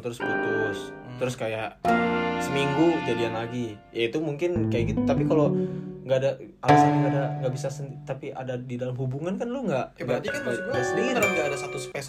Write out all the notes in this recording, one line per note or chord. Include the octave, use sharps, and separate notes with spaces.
G#1 D4 G4 A#4 B4 G5
F2 A#3 D4 F4 F5
A2
G#1
B3
D3
F#3
D3 E4
C#5 F#6
F#4 D5 G5 G#5
F#4 C5 D5 D6 D#6 D7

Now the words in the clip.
terus putus Hmm. terus kayak seminggu jadian lagi ya itu mungkin kayak gitu tapi kalau nggak ada alasannya nggak ada nggak bisa sendi- tapi ada di dalam hubungan kan lu nggak Ya, berarti kan maksud gue dia beneran nggak ada satu space